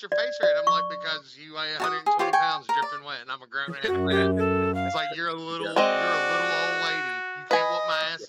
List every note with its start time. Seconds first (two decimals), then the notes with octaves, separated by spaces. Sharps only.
0.12 D5
0.43 D5
0.67 C#6
1.80 F#4 A5 D#6
2.06 G#4
2.19 F4 G4 C5 C#5
2.33 G5 G#5 C#6
2.69 A#4
2.82 D5
3.88 F#2 F#4
4.11 G4
4.39 A4
4.75 F5
5.76 G#3 C4 F#4 D5 D#5
7.51 B4 D#5 G#5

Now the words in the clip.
your face red?" I'm like, "Because you weigh 120 pounds, dripping wet, and I'm a grown ass man." It's like you're a little, you're a little old lady. You can't whoop my ass